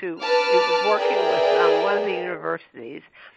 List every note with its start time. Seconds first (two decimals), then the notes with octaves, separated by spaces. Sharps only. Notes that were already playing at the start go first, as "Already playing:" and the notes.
0.22 B4 A5 D6 F6
0.98 G#4 A#4 B4 D5 E5 G5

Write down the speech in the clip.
to. It was working with um, one of the universities